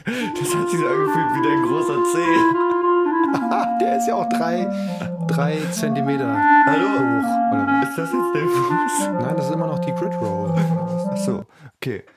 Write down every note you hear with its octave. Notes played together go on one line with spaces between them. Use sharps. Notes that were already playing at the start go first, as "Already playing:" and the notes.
D4
F4
F4
F4
G4
D4
E4
F4
F4
E4
F4
F4
D4
E4
C#4
A#3
A#3
A#3
G3
F3
E3
F3
A3
A#3
C#4
D4
C#4
A#3
C#4
C#4
F4
F4
D4
G3
F3
F3
E3
E3
F3
G3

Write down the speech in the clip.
das hat sich so angefühlt wie dein großer Zeh. der ist ja auch drei, drei Zentimeter Hallo? hoch, oder was? Ist das jetzt dein Fuß? Nein, das ist immer noch die Grid Roll, oder was? Ach so, okay.